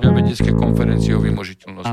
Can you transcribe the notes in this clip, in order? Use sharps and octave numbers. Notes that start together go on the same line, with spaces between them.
F#2 C3 F3 G#3
A1